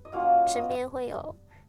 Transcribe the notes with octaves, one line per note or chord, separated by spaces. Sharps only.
D#5
F#3 A#3 C#4 F4 F5
D#5